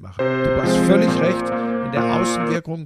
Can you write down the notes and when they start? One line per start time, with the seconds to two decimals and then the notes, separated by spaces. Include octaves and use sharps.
0.19 C3 C5
0.63 F3 G#3 C4
1.08 A#2
1.52 A#3
1.97 A#2
2.40 A#3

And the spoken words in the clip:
machen. Du hast völlig recht. In der Außenwirkung